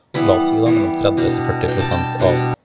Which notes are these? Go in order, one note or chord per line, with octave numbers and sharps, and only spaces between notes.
E3 G3 B3 B5
E3 G3 B3
B2 G3 D4
B2 G3 D4 G5
A5
G5
B2 G3 D4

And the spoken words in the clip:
la oss si da, mellom 30-40% av